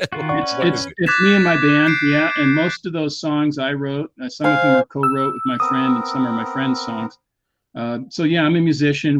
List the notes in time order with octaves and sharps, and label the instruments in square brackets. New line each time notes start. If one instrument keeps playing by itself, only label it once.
[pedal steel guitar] D#3 F4 F#4
[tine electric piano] D5 F#5 C#6
[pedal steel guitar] C#4 B4
[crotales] D6 F#6 G#6 A6 B6 E7
G6 C7 D7
[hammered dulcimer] C5 G#5 [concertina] F5
[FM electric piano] E6
[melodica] B3 C4 A#4 [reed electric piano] D#6